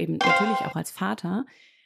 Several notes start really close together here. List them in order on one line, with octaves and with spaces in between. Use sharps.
G5 C6 C5 F5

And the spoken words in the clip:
eben natürlich auch als Vater.